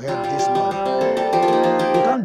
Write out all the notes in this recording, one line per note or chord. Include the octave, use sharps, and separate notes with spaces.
G3 F4
G3 F4
G3 G4
G3
G3
C3
A#3 A4
G3 A4
F3 G4
F4
A#3 D#4
F3 F4
A#3 G4
A#3 A#4